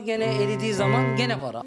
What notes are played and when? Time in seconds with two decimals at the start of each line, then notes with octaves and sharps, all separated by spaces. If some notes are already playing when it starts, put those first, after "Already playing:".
0.18 C3
0.75 C3